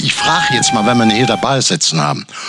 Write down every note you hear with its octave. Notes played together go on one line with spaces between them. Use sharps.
G#5
G5